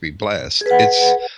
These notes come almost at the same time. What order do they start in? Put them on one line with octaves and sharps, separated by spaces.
G#4 B4 F#5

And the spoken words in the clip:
be blessed it's